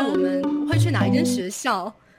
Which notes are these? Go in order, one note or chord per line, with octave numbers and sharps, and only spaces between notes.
C#4 F#4
D4
A2
G3 B3